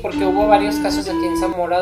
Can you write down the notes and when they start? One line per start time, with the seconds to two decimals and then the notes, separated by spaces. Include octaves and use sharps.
0.12 D4
1.05 G4
1.10 E4